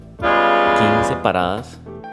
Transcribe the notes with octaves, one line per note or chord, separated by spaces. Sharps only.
C#3 G3 G#3 B3 F4